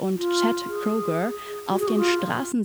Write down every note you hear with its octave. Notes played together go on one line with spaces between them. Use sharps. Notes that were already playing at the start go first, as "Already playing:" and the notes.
F4
G#4
F#4
G#4
F#4
F4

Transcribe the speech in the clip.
und Chad Kroger auf den Straßen